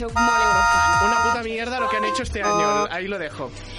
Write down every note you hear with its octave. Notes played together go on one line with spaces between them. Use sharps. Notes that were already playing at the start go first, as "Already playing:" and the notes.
F5 A#5 D#6
C5
G#3 D#6